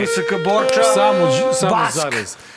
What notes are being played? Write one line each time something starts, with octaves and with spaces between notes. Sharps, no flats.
A#4
C4